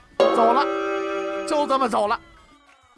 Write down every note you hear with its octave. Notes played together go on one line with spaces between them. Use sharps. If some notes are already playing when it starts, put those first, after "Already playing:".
G3 E4 C#5 D#6 E6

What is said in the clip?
走了，就这么走了。”